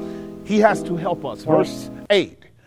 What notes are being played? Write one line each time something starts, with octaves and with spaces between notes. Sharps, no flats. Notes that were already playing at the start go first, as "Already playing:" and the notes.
Already playing: E3 G#3 B3 E4 G4
D#3 G#3 B3 E4 G4
B2 D#3 G#3 C#4 E4